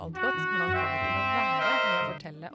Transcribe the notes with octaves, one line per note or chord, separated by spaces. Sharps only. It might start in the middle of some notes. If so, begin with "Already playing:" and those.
F#4
C4 E5
A#4 C5 D#5 E5